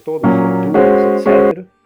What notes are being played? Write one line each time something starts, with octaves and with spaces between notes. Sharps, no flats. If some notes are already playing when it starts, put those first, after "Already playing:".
A#2 F#3 A#3 C#4
G#3 C#4 F#4 C5
G#3 C#4 F#4 C5